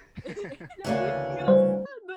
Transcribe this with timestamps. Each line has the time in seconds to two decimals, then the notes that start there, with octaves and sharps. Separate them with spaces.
0.85 D2 C#3 E3 A#3 C#4 D4
1.48 G3 C5